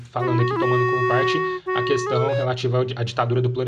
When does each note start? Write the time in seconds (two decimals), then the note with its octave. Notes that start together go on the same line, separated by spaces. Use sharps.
0.19 F#4
0.27 E4
0.39 F#4
0.51 G#4
0.56 E4
0.62 F#4
1.66 F#4
2.06 G#4
2.13 A4
2.29 C#5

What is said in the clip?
falando aqui, tomando como parte a questão relativa à ditadura do,